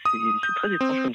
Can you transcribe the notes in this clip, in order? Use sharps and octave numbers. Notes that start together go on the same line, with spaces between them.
D#6
G6
C4